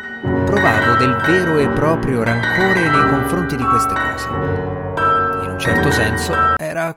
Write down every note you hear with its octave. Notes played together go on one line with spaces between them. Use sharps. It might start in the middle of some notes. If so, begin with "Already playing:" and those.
Already playing: F#6 A#6
F#1 F#2 C#3 F#3
F#6 A#6
G6 B6
F#6 A#6
E6 G6
G6
F#6 A#6
A#1 A#2 G3
G6 B6
F#6 A#6
B6
F#6 A#6
G6 B6
E6
C#2 C#3 G3 D6 F#6
C#6 E6
F#6 A#6
G1 F#2 D3
E6 G6
F#1 E2 D3 G3 A#6
G6
F#6 A#6
E6 G6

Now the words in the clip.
Provavo del vero e proprio rancore nei confronti di queste cose. In un certo senso era